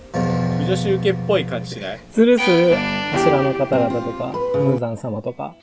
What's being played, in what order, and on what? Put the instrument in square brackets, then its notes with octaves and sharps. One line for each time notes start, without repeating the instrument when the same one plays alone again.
[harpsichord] B1 E2 B2 F3
[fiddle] B3 G5
[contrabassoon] G1 [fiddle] D4
[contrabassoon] E2 [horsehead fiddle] G4
[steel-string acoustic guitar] C4
F4
B4
C#3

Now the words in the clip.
不女子受けっぽい感じしない？するする、柱の方々とか、ムーザン様とか。